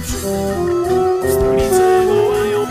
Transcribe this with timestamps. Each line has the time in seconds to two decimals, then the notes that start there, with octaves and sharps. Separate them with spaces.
0.23 G3
0.56 F4
0.86 F#4
1.23 C3
1.71 F#4
2.07 G#4